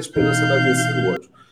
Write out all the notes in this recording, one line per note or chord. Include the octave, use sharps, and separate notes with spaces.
B2 E3 D#4 F5 G6